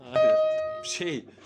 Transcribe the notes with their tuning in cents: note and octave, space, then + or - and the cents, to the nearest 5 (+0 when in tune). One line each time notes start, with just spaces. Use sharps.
D#5 +5